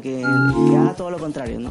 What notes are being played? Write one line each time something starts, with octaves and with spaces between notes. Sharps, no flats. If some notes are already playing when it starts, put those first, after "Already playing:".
C3 C#4 F6
D3 A#3 C#4 D#4 F4